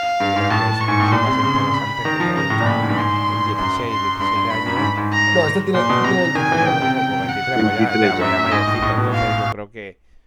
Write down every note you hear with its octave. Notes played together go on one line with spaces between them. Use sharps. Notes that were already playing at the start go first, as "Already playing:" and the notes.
Already playing: F5
G2
G#2
A2 A5
C#6
G#2
A2
A#2 C6
C3
C#3
B5
D#3 A#5
F3
C#3 A#5
A2
A#2
A2 B5
G#2
G2
G#2 C6
F#2 C6
C6
G2 C6
G2
G2 B5
F#2
G#2
G2
G#2
A#5
A#2 C6
B2
C3 A#5
D#3 G#5
E3
C#3 G5
C3
G5
F#5
G2
F#5
G2
F#2 E5
F#2
G#2 D#5
A2
A2
B2
F5